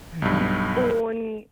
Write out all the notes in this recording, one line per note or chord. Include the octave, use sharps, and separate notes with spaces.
B1 G2